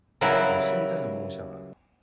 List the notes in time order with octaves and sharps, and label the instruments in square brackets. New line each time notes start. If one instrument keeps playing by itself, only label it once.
[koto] C#3 F#3 G3 E4 A#4 B4